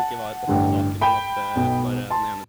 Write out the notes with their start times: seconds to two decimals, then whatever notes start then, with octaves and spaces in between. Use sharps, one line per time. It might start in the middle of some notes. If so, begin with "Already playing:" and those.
Already playing: F#5 A5
0.47 A1 G2 D3
1.01 G5 B5
1.56 B1 B2
2.10 A5 C6